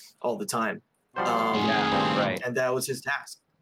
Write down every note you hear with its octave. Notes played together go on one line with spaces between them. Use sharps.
B2 F3 G3 F#4 C5 C6
A2 D#3 G#4
G2 A#2 C4